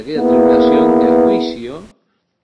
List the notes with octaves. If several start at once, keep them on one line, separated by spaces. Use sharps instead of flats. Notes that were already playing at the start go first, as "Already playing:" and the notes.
A#3 B3 E4 G#4 A#4 B4